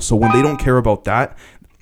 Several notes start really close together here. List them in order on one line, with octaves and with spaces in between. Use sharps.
G5 B5 D#6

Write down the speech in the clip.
So when they don't care about that,